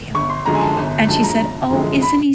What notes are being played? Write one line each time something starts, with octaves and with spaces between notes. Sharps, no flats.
G1 C#6
C6
F#2 D3 F3 G#3 A#5
G#5
A5
G1
F#2 D3 F3 G#3 A5
A#5
G1
F#2 D3 F3 G#3
B5